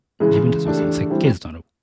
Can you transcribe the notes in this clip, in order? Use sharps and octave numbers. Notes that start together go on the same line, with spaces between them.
C#3 E3 G#3
E3 A3 D4 G4
E3 G3 C4 E4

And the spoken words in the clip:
自分たちのその設計図となる